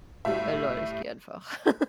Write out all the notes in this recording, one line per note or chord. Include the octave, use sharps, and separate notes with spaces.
A2 G3 E5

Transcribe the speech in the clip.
äh, lol, ich gehe einfach.